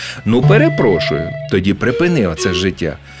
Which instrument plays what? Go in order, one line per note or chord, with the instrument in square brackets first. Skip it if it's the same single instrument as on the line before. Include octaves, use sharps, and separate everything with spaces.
[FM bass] D3 [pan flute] E5
[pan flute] A#4
F#4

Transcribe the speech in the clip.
Ну, перепрошую, тоді припини оце життя.